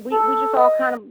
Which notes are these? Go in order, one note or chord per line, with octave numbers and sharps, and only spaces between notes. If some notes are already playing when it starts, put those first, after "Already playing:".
A4
D#5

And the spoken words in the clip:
we we just all kind of